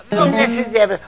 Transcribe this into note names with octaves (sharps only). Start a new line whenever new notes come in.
G#3
F3
C#4
A3
A#3